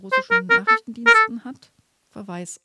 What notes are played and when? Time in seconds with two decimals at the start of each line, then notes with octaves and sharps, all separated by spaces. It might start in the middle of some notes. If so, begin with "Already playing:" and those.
0.12 C5
0.31 A#4
0.50 A#4
0.68 A4
1.07 A#4
1.14 A4